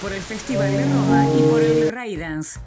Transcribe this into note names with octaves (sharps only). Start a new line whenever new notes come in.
C#3 G3
F#2 F#3
A#3 C#4
D#3